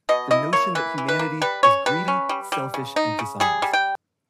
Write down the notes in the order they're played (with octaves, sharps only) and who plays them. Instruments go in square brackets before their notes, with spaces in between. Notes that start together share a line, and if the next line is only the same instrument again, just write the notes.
[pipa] B2 D#5
E4 D#5
A#3 C#5
E3 B4
E3
B4
A#3
G3 B4
C#4 C#5
G3 B4
C#4
G3
G3
C#3
D#4
C#3
G3 G#4
G3
G5